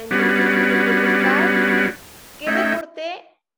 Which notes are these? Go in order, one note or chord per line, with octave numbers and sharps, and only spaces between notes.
G3 B3 C#4 D4 F#4
A3 C#4 D#4 E5 G5